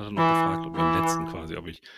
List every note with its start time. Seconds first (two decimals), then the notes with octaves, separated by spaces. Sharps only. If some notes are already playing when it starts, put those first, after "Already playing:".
0.18 E3
0.76 E3